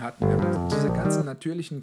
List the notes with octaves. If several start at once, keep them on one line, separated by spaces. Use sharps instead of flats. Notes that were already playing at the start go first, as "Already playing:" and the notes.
G1
G2 F3
F2
D3 G#3
A#1
D#3 G3